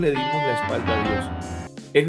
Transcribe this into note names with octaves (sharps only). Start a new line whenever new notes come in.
D4
G2
F#2
F2
E2 C#4
C4